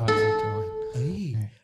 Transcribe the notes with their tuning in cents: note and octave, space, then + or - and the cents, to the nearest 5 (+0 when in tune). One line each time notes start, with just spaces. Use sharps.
A4 -15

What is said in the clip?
طالع أنت وين؟ إي. إيه.